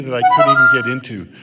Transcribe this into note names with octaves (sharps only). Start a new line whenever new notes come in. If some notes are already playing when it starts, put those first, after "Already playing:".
F#5
B5
E5
D#6
F6